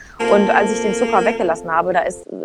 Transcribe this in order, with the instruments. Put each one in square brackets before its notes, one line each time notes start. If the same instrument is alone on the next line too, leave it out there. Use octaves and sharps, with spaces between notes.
[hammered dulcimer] C3 F3 A4 [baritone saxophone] A#3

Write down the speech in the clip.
Und als ich den Zucker weggelassen habe, da ist